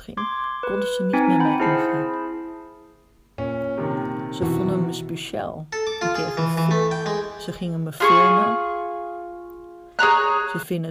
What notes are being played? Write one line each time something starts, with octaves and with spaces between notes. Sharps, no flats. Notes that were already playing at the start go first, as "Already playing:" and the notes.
C6 D6 G#6
B4
C4 D#4 G#5 B6
F#5 G5 B5 G6
E4 G#4 C5 A5 C7
A#2 C#4
C3 D#3
B2 E3 F#4
A4
D6
F4
G#4
E3
E3
A3
G5
G#3
F4 G#4 C#6
G#4 C#5 A#5 F#6